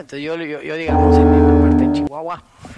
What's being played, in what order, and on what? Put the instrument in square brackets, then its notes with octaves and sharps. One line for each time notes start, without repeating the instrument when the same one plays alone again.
[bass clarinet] E2 [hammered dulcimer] D3 D#3